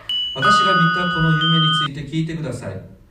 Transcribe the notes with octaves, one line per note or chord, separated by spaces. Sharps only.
F#7
D#6 F#6
G7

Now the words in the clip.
私が見たこの夢について聞いてください。